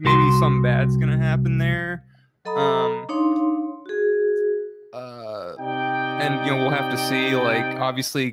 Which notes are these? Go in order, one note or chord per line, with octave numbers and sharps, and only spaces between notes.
C2 F#4 C6
F#3 A4 D#5 A#5 B5 D#6
D4 D#4 C#5 F5 C6
F#4 G#4
C3 D#4 D5 G5